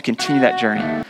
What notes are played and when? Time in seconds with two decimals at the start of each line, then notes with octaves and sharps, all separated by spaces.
0.19 F#4
0.76 D#2 A3